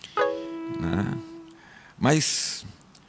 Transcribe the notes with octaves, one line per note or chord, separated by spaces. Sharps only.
E4 G#4 B4 C#5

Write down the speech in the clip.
Né? Mas